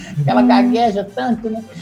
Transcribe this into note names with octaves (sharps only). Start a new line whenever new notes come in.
D3
C#3
B3